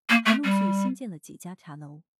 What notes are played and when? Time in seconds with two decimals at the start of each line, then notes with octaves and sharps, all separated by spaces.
0.09 A#3
0.26 A3
0.44 G3